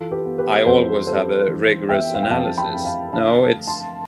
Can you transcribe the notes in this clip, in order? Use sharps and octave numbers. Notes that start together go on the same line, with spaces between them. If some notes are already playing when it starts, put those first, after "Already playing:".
Already playing: E3 F4 A4
G4 B4
B3
G4 B4
F2 A4 C5
F2 A4 C5
E3
B3 E5 G5
F5
G5
F2 F5 A5
G5 B5
F2
F5 A5
D3 F5 A5
A3
A5 C6